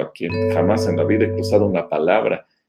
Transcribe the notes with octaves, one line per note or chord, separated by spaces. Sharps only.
G2 B3 A4 C#5